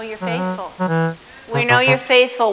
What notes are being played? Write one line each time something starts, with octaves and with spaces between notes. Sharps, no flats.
F#3
E3
F#3
F#3
E3
C#3
B2
C#3